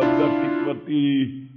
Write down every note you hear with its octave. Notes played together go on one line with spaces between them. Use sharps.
D4 E4 F4